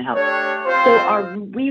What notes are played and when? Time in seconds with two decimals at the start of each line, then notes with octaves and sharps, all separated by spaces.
0.12 A3 D4 G4 C#5
0.64 C4 F4 C5